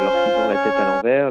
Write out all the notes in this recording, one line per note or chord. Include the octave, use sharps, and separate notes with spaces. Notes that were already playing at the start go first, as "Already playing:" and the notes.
Already playing: C#4 C5
F4
C#4
C#4 C#5
C#4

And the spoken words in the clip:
lorsqu'ils ont la tête à l'envers,